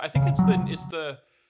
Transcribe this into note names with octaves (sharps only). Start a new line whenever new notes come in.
C#3
F#3